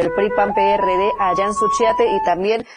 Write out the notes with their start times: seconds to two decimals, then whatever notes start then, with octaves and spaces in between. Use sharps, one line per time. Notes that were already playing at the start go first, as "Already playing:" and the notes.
0.04 B4
0.29 B4
0.49 G#5
0.54 A5
0.79 B5
1.17 C#6
1.55 C#6
1.80 B5
2.05 A5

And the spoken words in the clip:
el PRI-PAN-PRD allá en Suchiate y también